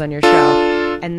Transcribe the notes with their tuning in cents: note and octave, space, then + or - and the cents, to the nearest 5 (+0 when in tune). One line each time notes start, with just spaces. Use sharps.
D4 +0 F4 +5 A4 +0